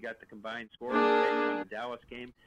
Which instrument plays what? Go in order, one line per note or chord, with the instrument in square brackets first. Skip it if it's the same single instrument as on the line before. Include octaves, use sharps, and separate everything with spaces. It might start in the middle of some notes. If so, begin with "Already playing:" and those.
[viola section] A#3 D4 G#4